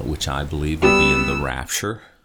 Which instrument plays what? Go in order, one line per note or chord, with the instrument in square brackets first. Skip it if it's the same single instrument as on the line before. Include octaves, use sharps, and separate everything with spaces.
[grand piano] G3 B3 [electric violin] E6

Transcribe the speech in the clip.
which I believe will be in the rapture